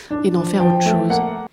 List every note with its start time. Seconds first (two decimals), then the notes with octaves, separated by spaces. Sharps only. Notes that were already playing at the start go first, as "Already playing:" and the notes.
0.11 D4
0.36 F3
0.60 F3 G5
0.86 A3
1.10 A#3 F#5